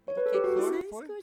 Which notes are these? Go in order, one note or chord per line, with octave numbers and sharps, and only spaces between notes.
C#5
B4
A4
G4
F#4
E4